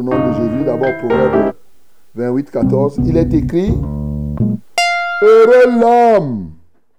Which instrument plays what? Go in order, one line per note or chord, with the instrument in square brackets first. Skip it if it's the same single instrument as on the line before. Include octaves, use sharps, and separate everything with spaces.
[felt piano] G1 C#2 C#6 [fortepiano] D#4
[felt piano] D#3
[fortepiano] E4 [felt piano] G6 C7
[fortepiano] D2 A#4 [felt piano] G4 C5
[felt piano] G#3 C#4 D#4 [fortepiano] E4 G4
[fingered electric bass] B2 G3 C4
G1 C#2 C3 B3
A#1 D#2 A2 C#3
D2
A#2 F#3 G#3 A#3
[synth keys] F5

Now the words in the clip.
au nom de Jésus. D'abord, Proverbe 28, 14. Il est écrit Heureux l'homme